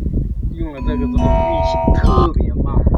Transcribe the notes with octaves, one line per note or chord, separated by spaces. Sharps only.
B3
E5 F#5 A#5
F#5 G5 C6 D6 D#6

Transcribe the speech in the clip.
用了这个之后运行特别慢，